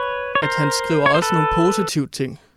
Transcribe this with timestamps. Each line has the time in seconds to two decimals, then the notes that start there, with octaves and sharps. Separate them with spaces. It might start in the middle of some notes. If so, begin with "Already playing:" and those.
Already playing: B4 C#5
0.35 C#5
0.42 A#4 C5
1.06 C#5
1.14 C5
1.22 A4 B4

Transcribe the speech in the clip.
at han skriver også nogle positive ting.